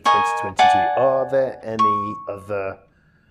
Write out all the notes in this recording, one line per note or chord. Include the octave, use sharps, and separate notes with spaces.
A#4 D#5 G#5 C#6
D5 F#5 G#5 A5
C#6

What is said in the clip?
2022. Are there any other